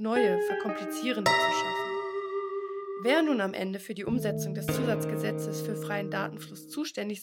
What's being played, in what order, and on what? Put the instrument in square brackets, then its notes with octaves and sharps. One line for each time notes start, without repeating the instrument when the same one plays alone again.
[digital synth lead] G#4
G4
D#4
[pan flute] G4 [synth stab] E5 [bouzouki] A#5
[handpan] D#3 A3
[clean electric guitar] D#3 [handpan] C#4 G#4 C5